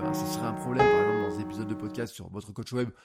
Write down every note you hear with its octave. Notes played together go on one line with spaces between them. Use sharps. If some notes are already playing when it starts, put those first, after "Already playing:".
Already playing: D#3 F#3
G#4